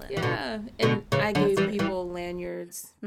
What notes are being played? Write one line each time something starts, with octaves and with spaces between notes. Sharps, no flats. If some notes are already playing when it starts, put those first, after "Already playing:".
E3
B2 D3
B2 D3
C#3 E3
D3 F#3
E3 G3
E3 G3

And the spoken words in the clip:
And Yeah, and I gave people lanyards mm-hmm.